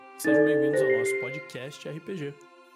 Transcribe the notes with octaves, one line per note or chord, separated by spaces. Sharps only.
D#4 A4 D5 A6
G4 C5 A#6
C7
C7